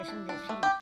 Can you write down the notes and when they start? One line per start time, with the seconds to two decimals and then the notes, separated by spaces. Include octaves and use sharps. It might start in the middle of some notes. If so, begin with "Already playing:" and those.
Already playing: E4
0.08 D4
0.29 D4
0.49 A3
0.63 G4